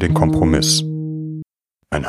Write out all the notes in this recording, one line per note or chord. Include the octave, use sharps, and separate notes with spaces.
D#3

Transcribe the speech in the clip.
den Kompromiss. Ein